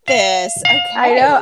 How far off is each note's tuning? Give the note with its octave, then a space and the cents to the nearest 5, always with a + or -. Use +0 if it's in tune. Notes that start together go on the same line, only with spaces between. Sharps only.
F5 -35
F5 +30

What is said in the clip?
this. Okay, I know.